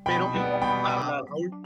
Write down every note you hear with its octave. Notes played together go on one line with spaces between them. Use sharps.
B2 G5 B5
G3 B3
B2 G5 B5